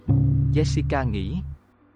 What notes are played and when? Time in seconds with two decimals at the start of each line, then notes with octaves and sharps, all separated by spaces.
0.08 D1 A2 C#3 C#4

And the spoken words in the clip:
Jessica nghĩ.